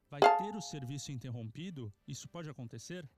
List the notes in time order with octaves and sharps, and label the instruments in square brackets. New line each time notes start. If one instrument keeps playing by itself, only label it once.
[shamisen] G#4 F5 A5